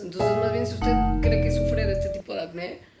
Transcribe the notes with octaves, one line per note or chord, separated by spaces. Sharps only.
F#2 A#2 G#4 E5
F1 D#3 A3 D#4 F#5
E1 E2 D5